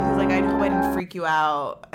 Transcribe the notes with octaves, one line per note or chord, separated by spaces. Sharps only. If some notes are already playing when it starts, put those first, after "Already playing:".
Already playing: C#2 C#3 F#3 G5
A5
G#5
G5
G#5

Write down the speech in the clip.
He's like, I hope I didn't freak you out.